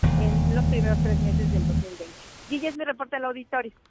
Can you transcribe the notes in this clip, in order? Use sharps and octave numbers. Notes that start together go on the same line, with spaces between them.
E1 D#2